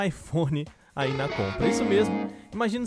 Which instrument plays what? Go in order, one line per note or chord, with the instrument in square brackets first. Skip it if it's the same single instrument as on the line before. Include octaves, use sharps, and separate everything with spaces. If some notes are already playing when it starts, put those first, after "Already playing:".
[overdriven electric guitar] G#4 A4
F#4 E5
[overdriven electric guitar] G#3 D#4 [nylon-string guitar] A#3 C#4